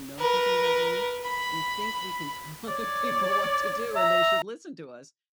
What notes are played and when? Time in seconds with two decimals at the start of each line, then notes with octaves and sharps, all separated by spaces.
0.18 A#4 B4
1.23 B5
2.68 C#5 D5
3.96 E5 A#5